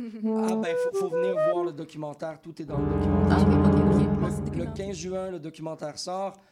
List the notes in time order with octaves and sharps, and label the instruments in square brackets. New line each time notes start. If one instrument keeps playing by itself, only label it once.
[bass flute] A3
B4
G4
B4
D#5
F4
[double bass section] C2 F2 D3 D#3 G3 G#3